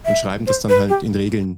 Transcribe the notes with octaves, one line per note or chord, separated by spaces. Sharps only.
E5
C5
B4
G4